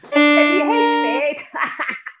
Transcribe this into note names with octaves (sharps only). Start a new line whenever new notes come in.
D4
A#4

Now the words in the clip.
Você me respeita.